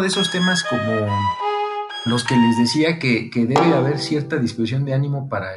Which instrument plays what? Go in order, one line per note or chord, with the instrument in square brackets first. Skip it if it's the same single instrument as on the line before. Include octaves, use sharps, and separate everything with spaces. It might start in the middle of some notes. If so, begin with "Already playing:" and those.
[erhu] G#6
D#5
B5
G#4
G#6
A#5
[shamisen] E3 G3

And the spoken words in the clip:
de esos temas como los que les decía que, que debe haber cierta disposición de ánimo para